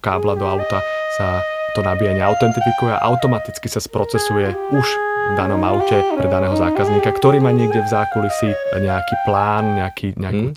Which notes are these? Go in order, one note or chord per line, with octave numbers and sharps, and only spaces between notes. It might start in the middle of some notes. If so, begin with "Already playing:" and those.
G#4
G4
D#5
F5
F5
G5
F5
D#5
A#4
G#4
G4
F4
G4
G#4
C#4
D#4
F4
G4
D#4
C#4
D#4
G4
G#4
G4
G4
G#4
G#4
G#5
G5
G5
F5
D#5
C#5
C#5
F5
G5
G#5
G5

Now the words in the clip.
kábla do auta sa to nabíjanie autentifikuje a automaticky sa sprocesuje už v danom aute pre daného zákazníka, ktorý má niekde v zákulisí nejaký plán, nejaký, nejakú hmm.